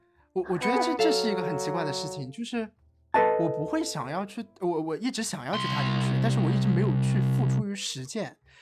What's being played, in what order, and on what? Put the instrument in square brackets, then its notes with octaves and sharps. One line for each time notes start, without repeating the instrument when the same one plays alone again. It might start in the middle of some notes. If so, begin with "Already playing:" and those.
[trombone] B3 [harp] C#7
[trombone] F#3 [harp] A4 F5
[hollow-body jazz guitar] A4 B4 D#5 A5
[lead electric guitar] C2 C6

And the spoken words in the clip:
我我觉得这 这是一个很奇怪的事情，就是我不会想要去，我我一直想要去踏进去，但是我一直没有去付诸于实践。